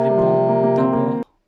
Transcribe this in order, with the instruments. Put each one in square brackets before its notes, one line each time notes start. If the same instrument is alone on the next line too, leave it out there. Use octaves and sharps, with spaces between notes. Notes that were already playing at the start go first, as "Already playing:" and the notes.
Already playing: [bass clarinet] C3 [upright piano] A#3
[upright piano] G3
F3
G3
A#3
A#3
C4
A#3